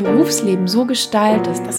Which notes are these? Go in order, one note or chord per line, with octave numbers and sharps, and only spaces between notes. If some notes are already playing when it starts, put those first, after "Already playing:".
D3 A#3 D4 A#4
A#2 F#3 B3